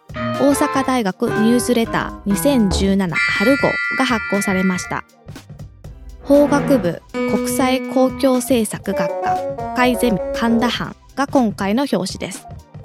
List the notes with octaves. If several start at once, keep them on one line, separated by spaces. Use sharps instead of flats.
A#2 D#5
F4
G#4 A4 C5
D3 F#4 G4
G#2
E3
D2
D6 F6 A6 B6 C7 D7
A2 C#3 E3 F#3 A#3 B3
B3
D4
F#3
F#4
C#4
A#3
E4
F#3
C#4
D2